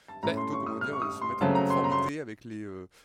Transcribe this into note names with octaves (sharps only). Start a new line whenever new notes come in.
A5
A2 A3 C#4 A#5
C6
C#6
D#6
F6
C#6
D#6
C6
C#3 F#3 A3 C4 A5
A#5
C6
A#5
C6